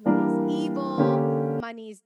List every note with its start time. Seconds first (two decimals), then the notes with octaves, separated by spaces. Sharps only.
0.06 E3 G3 A#3 D4 A#4
0.98 D3 A#3 C#4 G4